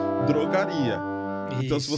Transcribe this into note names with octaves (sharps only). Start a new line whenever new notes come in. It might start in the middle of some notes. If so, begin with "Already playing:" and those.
Already playing: G2 E4
G3
E3 D4
G2
G2
G3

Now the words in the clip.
drogaria. Então, se Isso.